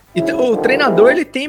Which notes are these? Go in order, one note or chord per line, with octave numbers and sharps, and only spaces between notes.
G#2 C#3 F#3 E4
A#2 D3 D#3 F3 G3
G#3 A#3 C4 D#4 E4 G4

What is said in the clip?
E o treinador, ele tem